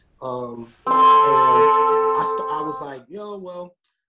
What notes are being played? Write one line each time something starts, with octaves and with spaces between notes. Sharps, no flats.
C4 A4 C6